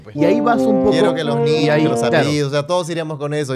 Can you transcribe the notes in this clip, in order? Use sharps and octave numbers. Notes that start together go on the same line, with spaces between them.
D3 D4
C3 C4
A#2 A#3
A#2 A#3